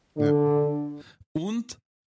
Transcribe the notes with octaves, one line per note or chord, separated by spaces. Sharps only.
D3